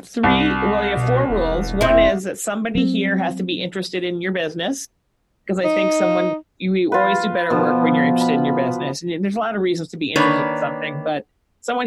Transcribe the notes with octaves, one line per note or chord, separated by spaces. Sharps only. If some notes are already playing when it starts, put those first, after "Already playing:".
C2
B2
E1
C4 E4
F#3 C4
D#4
F4 B4
B2 F3
B5
D#3 A#3 D4 B4 C#5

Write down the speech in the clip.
three, well, we have four rules. One is that somebody here has to be interested in your business because I think someone you, always do better work when you're interested in your business. And there's a lot of reasons to be interested in something, but someone